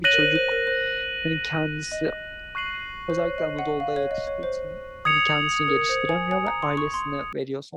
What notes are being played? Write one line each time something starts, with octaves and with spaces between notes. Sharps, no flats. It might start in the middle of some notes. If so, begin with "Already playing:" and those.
C#5 F#6 A#6 D#7 F#7
A#4
C5
C5
A#4
C5
D#5
C#6 F#6 C7 D#7 F#7
C5
C#5
D#5
F#5
F5
C#5
D#5
C#5
C5
D#6 G#6 C#7 F7
A#4
C5
G#5
G#5
A#5
C6
C#6
C6